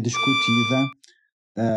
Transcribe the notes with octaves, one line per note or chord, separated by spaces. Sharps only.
D6